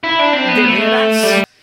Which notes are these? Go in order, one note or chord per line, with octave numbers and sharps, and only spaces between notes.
E4
D4
C4
B3
A3
G3